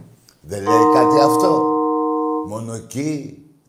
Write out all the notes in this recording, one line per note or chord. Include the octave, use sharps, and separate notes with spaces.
D#4 A#4 F#5 A#5 C6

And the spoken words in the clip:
Δεν λέει κάτι αυτό. Μόνο εκεί,